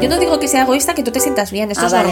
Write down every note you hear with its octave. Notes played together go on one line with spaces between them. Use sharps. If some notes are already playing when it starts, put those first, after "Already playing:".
Already playing: D4 F#4
G4 B4
G4 B4